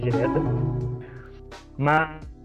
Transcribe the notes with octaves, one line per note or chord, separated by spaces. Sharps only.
B2
C#4
E4
D3
B2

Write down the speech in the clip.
direta. Mas